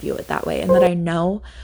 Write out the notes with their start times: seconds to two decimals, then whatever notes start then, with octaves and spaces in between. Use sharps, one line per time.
0.69 C5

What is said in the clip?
view it that way and that I know